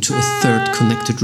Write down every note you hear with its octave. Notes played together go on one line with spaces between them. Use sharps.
G#4
G4
G#4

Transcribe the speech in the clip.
to a third connected